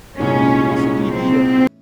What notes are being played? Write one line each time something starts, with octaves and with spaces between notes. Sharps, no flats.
C2 A#2 G#3 C#4 D#4
C4